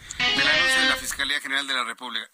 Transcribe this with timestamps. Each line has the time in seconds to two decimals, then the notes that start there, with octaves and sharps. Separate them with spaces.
0.20 B3
0.29 G#4
0.37 C#4
0.45 D#4
0.53 C4